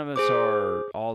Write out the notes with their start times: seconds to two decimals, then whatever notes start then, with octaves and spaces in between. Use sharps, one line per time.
0.16 G#4 C5 D6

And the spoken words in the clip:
of us are all